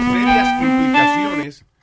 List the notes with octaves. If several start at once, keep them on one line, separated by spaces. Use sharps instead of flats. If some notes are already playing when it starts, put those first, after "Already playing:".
Already playing: B3
G5
C4
D4 A5